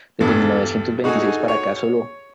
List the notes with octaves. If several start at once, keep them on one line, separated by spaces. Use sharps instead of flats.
E2 G2 A4
D#4 F#4 G#4 A4 G#5
C#5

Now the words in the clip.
desde 1926 para acá solo